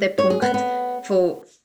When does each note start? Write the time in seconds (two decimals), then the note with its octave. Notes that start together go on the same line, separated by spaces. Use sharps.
0.18 C#5
0.30 G#4
0.42 B3
0.54 B3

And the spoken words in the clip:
der Punkt von